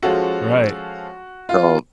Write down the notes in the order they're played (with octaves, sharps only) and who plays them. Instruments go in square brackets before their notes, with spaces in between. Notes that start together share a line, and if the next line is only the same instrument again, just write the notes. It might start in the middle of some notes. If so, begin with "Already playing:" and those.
[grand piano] F3 G#3 C#4 F4 A4 [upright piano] F#4
[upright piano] F4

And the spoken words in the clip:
Right. So